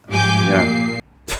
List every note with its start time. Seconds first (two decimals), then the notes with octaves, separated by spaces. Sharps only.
0.10 G#2 F3 G4 G#5 D6 G6
0.47 A#2 C7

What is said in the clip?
yeah.